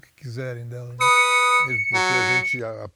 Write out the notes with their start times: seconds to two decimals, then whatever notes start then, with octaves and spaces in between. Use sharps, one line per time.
1.01 B4 D#6 C#7
1.94 F#3